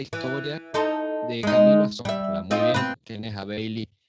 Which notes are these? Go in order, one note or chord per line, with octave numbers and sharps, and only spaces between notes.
E3
D#4 A4 C5
G#3 D#4
G3 E5
C4 D#4 F4
C4 B4